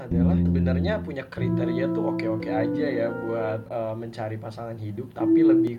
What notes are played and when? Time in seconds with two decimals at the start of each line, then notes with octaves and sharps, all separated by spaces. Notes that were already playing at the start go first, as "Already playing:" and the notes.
0.11 F2
1.37 A#2 F3 E4
2.40 D4 B4
2.74 C4
3.02 A#4
5.20 E4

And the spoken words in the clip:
adalah sebenarnya punya kriteria tuh oke-oke aja ya buat eh, mencari pasangan hidup, tapi lebih